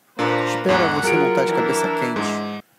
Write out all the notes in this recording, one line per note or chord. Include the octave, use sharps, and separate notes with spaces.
A#2 A#3 D4 B4 C5 A#5
E2 G#2 F#5
F#3 F4 G#4 A#4 F#5 D7
E3 D4 E4
G#2 G#3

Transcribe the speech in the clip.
Espera você não estar de cabeça quente.